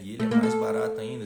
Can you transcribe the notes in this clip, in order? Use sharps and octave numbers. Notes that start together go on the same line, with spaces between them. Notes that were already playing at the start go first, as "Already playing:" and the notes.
A3
A#3
A4